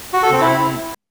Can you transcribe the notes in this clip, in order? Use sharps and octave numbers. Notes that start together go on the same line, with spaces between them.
F#4
A4
C4
E4